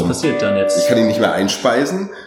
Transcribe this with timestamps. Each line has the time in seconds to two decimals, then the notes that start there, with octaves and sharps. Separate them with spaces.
0.23 B3 D4 D5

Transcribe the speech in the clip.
was passiert dann jetzt? Ich kann ihn nicht mehr einspeisen.